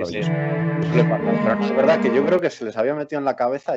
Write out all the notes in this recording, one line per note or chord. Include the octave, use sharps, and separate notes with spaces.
D3 E3
D3 E3
G#3 A#3
G#3 A#3